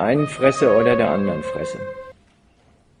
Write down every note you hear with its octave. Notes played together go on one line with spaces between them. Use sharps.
D#5
C#5
C5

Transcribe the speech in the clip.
einen Fresse oder der anderen Fresse.